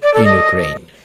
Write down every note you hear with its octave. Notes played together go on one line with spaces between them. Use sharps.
D5
A4
D#5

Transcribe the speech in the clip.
in Ukraine.